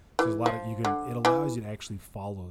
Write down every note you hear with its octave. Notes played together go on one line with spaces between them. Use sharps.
E3
F3
D3
E3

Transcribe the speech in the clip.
So there's a lot of you can. It allows you to actually follow